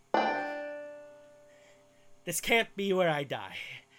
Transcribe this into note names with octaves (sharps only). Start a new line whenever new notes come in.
D4 G5